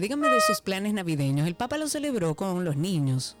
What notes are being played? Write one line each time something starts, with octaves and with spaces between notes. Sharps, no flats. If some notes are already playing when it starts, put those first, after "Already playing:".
D#5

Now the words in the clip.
Dígame de sus planes navideños. El Papa lo celebró con los niños.